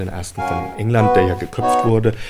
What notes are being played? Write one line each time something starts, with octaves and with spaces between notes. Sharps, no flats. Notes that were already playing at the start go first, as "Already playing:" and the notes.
C#4 F#4 A#4 F5 G#5
B3 F#4 B4
B3 D#4 F#4 C#5